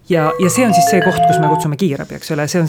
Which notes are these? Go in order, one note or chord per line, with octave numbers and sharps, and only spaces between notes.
B4
C#6
A#2
C#4
F5
A4
E3
F5
F#4
A5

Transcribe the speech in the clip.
ja, ja see on siis see koht, kus me kutsume kiirabi, eks ole, see on